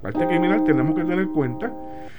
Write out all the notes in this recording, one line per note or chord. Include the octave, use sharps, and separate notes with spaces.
D#4 G4 C5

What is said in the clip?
parte criminal tenemos que tener en cuenta